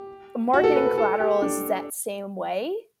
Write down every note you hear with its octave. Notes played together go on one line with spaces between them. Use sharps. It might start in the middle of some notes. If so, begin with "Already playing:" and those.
Already playing: G4
F#4
A4
B4
B4
A4
G4
D4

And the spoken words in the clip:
marketing collateral is that same way.